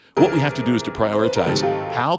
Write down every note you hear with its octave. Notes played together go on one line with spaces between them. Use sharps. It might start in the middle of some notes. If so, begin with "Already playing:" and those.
C2 C3 E3 G#4 A#4
C5
B4
A#4
G#2 D#3 F#3 A3 C4 G4 A4
F4 G4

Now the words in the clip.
What we have to do is to prioritize how